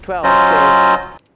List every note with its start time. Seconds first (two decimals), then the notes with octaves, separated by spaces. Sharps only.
0.24 F#3 C#4 F4 C5 D#5